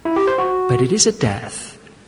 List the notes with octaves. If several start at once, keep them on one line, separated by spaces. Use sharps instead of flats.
E4
G4
C5
F#4